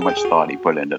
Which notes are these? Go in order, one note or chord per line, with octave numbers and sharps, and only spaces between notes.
G#4
G5
G#4
F#4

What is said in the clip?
much thought he put into